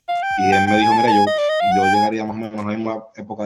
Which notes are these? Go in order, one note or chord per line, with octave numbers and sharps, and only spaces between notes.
F5
G5
F#5
G5
G5
G#5
A5
G#5
A5
G#5
D#5
D5
D#5
F5
F#5
G5
G#5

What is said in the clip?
Y él me dijo, mira, yo, yo llegaría más o menos a la misma época